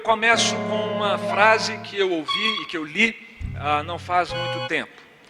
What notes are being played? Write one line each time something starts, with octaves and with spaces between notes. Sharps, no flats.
A2 F3 F#3 G#3 F5
F5 B5
C#6
F#2 C3
B2 C5 G#5 C#6 F#6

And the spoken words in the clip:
começo com uma frase que eu ouvi e que eu li ah, não faz muito tempo.